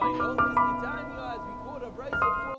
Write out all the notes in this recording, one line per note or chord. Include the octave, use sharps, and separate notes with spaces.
B2 B3 D#4 B5 D6
D6 F6
D6 F6
B5 D6
F6
C6 D#6